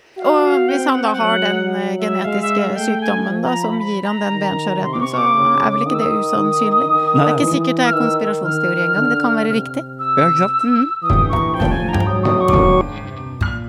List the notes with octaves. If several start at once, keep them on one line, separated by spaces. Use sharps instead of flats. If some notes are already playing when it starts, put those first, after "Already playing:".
F#4 F5
F5
C4 G5
F#5
G5
F#5
F#3
E5
G#3 F5
E5
F5
A3 G5
G#5
F3
A#5
B5
B5
A#5
D#3
C3 C6
D6
C#6
D6
C#3
D#3 D#6
E6
D#6
D#3
D#3
E3
F6
D#3 E6
D#3 F6
D3
C3
E6
E3 D#6
C#6
F3 G5
G#5
A#5
F#3 D#6
D#6
C#6